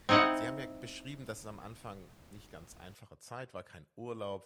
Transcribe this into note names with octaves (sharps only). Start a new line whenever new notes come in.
C4 D#4 E4 D#5 F#5